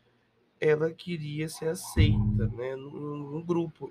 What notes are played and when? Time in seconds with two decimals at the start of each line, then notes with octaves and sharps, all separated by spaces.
1.97 D#1 G#2